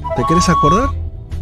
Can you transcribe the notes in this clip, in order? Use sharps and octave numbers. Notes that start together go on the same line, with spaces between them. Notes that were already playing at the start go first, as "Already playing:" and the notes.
B5
E5
G#5
C#6